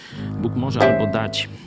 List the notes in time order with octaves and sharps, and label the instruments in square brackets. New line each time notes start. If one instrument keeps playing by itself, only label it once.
[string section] G#1
[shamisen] C4 C#4 G4 [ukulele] C5 E5